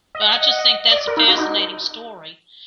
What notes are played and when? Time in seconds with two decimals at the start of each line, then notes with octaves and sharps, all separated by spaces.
0.15 D#5
0.21 F#5
0.29 D#5
0.36 F#5
0.43 D#5
0.51 F#5
0.59 D#5
0.91 D5
1.07 A#4
1.17 D#4
1.28 F#4
1.38 D#4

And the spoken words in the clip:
But I just think that's a fascinating story.